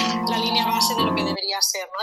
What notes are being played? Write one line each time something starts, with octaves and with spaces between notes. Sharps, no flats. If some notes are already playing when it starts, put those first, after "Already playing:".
Already playing: A2 F3 A#3 F#5 C#6
C6
A#5
A5
A#5
A#5
C6
F#2 F3 C4 D#4 C#6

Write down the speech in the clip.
la línea base de lo que debería ser ¿no?